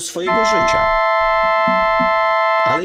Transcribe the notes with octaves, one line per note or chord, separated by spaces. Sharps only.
E5 A5 C6